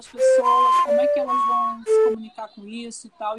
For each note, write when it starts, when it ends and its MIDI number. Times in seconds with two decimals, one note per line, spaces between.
0.19 0.40 72
0.44 0.87 84
0.88 1.27 74
1.27 1.67 85
1.88 2.06 69